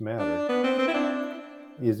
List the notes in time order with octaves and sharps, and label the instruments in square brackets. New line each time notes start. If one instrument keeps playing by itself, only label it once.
[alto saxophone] D4
B3
C4
C4
E4
D4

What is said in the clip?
matter is